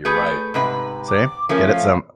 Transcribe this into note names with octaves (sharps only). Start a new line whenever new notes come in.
A3 G#4 B4 G6
G#2 C3 B4 B5
D6
F3 A3 C#4 A#4
F5